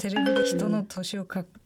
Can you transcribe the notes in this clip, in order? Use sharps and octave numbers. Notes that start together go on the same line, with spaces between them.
C#4
C5
B4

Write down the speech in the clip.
テレビで人の年を書く